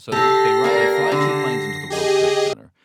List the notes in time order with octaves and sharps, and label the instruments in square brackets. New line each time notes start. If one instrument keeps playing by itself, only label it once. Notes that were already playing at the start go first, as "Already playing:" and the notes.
[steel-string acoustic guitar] G4 A4 [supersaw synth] A#6 C7
[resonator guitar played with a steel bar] A#3 A#4 D5
D3
[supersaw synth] G4 G#4 D#5